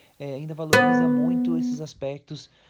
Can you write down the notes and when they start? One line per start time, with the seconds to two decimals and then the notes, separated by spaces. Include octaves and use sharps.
0.73 B3